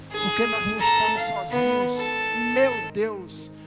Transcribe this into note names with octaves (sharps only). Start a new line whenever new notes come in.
G#4
A4 A#5
F5
B3 B5
A4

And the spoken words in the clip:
porque nós não estamos sozinhos. Meu Deus,